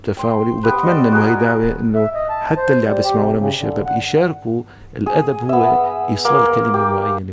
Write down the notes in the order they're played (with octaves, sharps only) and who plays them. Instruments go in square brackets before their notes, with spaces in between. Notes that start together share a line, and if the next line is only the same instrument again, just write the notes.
[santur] C5 G5
B3 C4 G4 B4
D5 D#5
F#4 G#4 A#4
[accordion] E5
D#5
A5
C5
G3
G4
C3
C#3
D3
F#5
[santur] G#4
B3 E5
A#3
G4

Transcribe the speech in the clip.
تفاعلي وبتمنى إنه هي دعوة إنه حتى اللي عم يسمعونا من الشباب يشاركوا. الأدب هو إيصال كلمة معينة